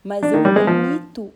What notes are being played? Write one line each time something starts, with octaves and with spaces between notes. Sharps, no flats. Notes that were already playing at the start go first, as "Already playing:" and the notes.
D4
D#3
G3
G#3
F3